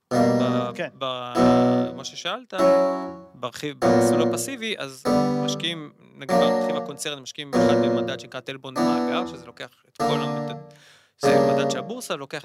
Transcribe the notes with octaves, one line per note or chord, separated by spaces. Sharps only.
B2 G3 A#3
B2 F#3 B3 E4
F#3 C#4 E4
A#2 F#3 B3
D3 G3 B3
F#3 A#3 D4
A#2 F#3 B3
E3 B3 D4
D3 A#3 D4
C#3 G3 A#3 D4